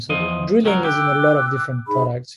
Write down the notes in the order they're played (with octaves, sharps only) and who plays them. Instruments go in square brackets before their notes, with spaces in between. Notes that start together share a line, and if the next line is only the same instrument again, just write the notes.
[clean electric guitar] E2 F3 D#5
C#2 F#3 A#4
[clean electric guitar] G4 [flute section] D6 E6 F#6
[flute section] D#4 G#4 B5